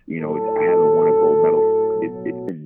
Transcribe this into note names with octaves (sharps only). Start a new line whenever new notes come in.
A2 F#3 A4
B2 F#3